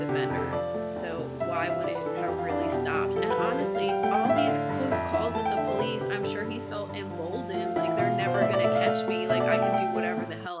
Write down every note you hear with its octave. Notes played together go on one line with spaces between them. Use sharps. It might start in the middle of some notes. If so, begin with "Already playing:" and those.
Already playing: D3
C3 G4
G4
F2
A4
F3 D5
A3
E2
C3
G2 E5
F5
E3
E5
E3 D5
B4
E3 A4
F4
F2 G4
F4
F2 D4
E4
B2 G4
G3
F3 A4
B4
F3
C5
G3
F5
G3
G5
A3 G5
G5
A2 E5
F5
D3
G2
F2 E5
E3 E5
E5
A3 A5
G5
D3 E5
C5
C3 B4
C3 G4
G2 A4
G2
D3
G2
F3
F3
A3 F4
F4
E3 E4
E4
B2 F4
B2
C5
D5
A2 E5
D5
A3 E5
F5
A3 F5
A3
B2 E5
D5
A3 E5
G5
A3 G5
A3
A2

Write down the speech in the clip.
offender. So why would it have really stopped? And honestly, all these close calls with the police, I'm sure he felt emboldened like they're never going to catch me, like I can do whatever the hell